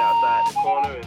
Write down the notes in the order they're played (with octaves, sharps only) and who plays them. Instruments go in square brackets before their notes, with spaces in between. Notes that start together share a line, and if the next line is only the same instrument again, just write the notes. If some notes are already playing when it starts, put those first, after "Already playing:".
Already playing: [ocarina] A#5
G#5
G5
G#5